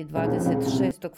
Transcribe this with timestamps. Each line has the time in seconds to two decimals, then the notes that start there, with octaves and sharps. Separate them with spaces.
0.16 C#2 C#3
0.27 D#2 D#3
0.36 F2 F3
0.46 C#2 C#3
0.66 C2 C3